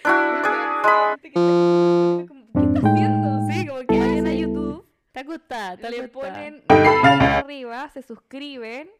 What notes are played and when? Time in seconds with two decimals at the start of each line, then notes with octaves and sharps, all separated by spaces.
0.05 D4 E4 F#4
0.43 G#4 D5
0.84 G#3 B5
1.36 F3
2.55 F2 G#2 C4 D4
2.83 A2 G#3 D#4 G5
3.89 C#2 G3 B3 E4 A4
6.70 G2 D3 D#4 G5
6.85 A4 B5 C7
7.03 C#3 F5 A6 F7
7.20 C#2